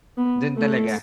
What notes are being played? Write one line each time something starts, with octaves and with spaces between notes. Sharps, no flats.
B3
A3